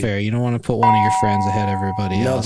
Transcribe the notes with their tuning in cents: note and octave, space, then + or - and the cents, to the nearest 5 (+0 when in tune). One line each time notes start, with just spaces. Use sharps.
F#5 +30 B5 -45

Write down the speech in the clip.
fair. You don't want to put one of your friends ahead of everybody No, else.